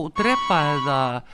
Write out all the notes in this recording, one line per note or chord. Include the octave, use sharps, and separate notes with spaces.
B5 C#6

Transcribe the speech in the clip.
drepa eða